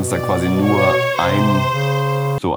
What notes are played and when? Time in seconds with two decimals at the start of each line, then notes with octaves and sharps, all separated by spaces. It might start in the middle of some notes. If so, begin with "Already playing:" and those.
Already playing: B2
0.10 D5
0.64 C#5
1.18 C3 C5
1.72 C#3